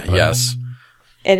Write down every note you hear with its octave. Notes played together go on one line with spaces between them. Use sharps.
F#2
A2
B2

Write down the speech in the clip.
put it. yes And